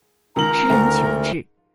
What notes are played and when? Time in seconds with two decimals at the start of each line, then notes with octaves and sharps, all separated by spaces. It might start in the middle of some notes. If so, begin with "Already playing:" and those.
0.36 C#2 D#3 A#4 A#5 F#7
0.70 D2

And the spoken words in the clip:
十人久治，